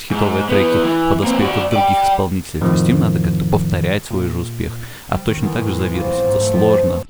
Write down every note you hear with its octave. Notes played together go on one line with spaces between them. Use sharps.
G#2
E3 B3
E3
A#3 C4
F#4 D5
D5 G5
F2 A2 D#3 F3
A#2
G3
D#3
E2
A2
G#3
A#1
C4
G#2
A3
F2
B2
A3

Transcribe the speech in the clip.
хитовые треки подоспеют от других исполнителей. То есть им надо как-то повторять свой же успех. А точно так же завируситься сложно.